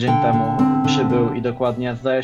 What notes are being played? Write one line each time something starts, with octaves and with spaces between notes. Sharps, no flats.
D3 G5
D3
C4
D3
D3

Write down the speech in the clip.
dzień temu przybył i dokładnie, zdaje